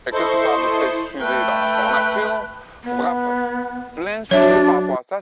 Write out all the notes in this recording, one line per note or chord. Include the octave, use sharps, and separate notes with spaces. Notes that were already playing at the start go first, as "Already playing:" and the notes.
E4 A4 C5 D#5 C6 C#6
A3 B4 G5
B3
F#3 D4 C#5 E5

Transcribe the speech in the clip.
Est-ce que tu parles de tes sujets dans la formation? Bref, plein de sujets par rapport à ça.